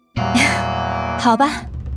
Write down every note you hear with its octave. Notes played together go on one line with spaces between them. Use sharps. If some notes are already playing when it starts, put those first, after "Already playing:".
E2 A#2 F#3 G3 A#3 F5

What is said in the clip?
：“好吧，